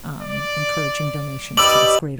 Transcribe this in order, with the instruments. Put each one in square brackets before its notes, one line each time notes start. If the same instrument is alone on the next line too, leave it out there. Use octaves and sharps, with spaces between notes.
[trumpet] D5
[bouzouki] G4 B4 D#5 [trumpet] D5 [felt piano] D6 E6 [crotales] F#7